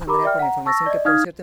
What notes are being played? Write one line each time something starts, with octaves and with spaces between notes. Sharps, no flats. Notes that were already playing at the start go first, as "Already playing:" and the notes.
G4 A#4 A#5 B5 D6
D5 E5 G5 F6
F#5 A#5
A5 C#6 E6 A6 A#6
D5 D#5
D#4 F5 D#6 F6 G#6